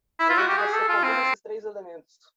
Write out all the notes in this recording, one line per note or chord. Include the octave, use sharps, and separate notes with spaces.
E4
F4
F#4
G4
G#4
A4
F4
C4